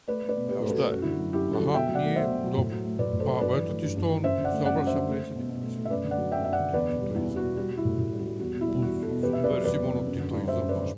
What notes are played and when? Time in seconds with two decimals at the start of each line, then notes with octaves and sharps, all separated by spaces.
0.08 A3 B4 D5
0.22 A3
0.29 B4 D5
0.35 B2
0.49 B2 G4 B4
0.64 A3
0.70 F#4 A4
0.77 A3
0.91 F#2 F#4
1.02 D3 E4
1.12 F#4
1.18 F#3
1.32 F#2 E4 G4
1.47 F#2
1.53 F#4 A4
1.61 D3
1.74 B2 E5 G5
1.88 F#3
1.95 D5 F#5
2.02 A3
2.16 B2 C5 E5
2.29 B2
2.43 F#3
2.57 A2
2.72 F#3
2.85 A3
2.98 A2 B4 D5
3.13 A2
3.20 A4 C5
3.27 F#3
3.40 G2 B4 D5
3.55 E3
3.69 A3
3.82 G2
3.97 G2
4.10 E3
4.24 F#2 C5 E5
4.38 D3
4.44 D5 F#5
4.51 A3
4.65 F#2 D5 F#5
4.78 F#2 D5
4.87 C5 E5
4.93 D3
5.07 A3
5.21 A3
5.35 B2
5.49 B2
5.62 A3
5.76 A3
5.85 E5
5.90 F#2 B4 D5
6.04 D3
6.11 D5 F#5
6.18 F#3
6.32 F#2 E5 G5
6.44 F#2 E5
6.52 D5 F#5
6.60 D3
6.73 E2 B4 D5
6.88 B2
7.01 G3
7.15 E2 E4
7.29 E2
7.36 F#4
7.43 B2
7.57 G3 F#4
7.71 G3
7.77 E4
7.85 A2
7.98 A2 E4
8.12 G3
8.19 F#4
8.27 G3
8.40 E2 F#4
8.54 B2
8.61 E4
8.68 G3
8.82 E2 F#4
8.95 E2
9.02 F#4 A4
9.09 B2
9.23 E2 G4 B4
9.33 C3 E5
9.44 B4 D5
9.51 F#3
9.64 E2 B4 D5
9.78 E2
9.92 C3
10.06 F#2
10.20 D3
10.34 G3
10.48 F#2 C5 E5
10.62 F#2
10.69 B4 D5
10.75 D3